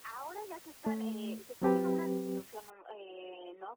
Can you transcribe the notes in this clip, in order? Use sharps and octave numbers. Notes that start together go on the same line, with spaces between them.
A3
F#3 C4 G4 B4